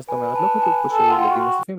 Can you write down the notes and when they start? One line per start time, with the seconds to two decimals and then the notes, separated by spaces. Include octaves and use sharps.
0.09 B4 G#5
0.36 A5
0.59 A5
0.62 G#5
0.90 A4 G#5
1.00 G5
1.09 F4 F#5
1.19 G5
1.31 F#4